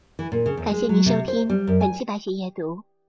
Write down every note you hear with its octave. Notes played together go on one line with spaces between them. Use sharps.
E3
A#2
C#3
E2
G#3
F#3
C3
C5
G3
F#2
G#5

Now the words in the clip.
感谢您收听本期白雪夜读，